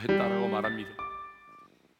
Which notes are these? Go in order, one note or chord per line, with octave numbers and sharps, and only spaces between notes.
G3
A6
D6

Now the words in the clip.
했다라고 말합니다.